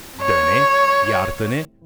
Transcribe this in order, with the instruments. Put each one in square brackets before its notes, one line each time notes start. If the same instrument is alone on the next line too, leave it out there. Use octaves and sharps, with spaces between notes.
[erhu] C#5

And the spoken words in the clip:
Dă-ne, iartă-ne,